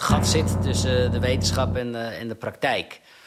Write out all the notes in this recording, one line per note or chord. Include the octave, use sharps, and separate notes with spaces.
A1 F#2 B2 G#3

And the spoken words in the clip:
gat zit tussen de wetenschap en de, en de praktijk.